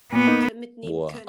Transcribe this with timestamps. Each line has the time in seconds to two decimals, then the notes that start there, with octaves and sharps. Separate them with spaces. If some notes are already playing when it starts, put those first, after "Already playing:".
0.12 A#2 B3
0.27 A#3 D#4